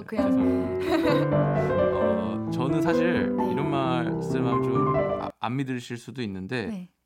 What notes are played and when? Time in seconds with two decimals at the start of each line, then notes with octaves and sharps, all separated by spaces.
0.17 C4 D5
0.40 F#2
0.64 F#3
0.86 E4
1.03 B4
1.09 D3 C5
1.32 G1 D5
1.55 F#2 E5
1.69 C5
1.77 F#3 D5
1.92 C5
2.01 A3 D5
2.23 A2
2.47 E3
2.69 E4
2.86 B4
2.92 B3 C5
3.15 G2 B4
3.38 F#3 A5
3.61 E4
3.84 E3
4.06 C2
4.30 C3
4.52 G3 C6
4.75 D3 D6
4.86 C6
4.94 E5
4.98 G1 D5
5.09 D5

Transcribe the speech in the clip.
네, 그냥 죄송합니다. 어, 저는 사실 네. 이런 말씀하면 좀 안 믿으실 수도 있는데 네.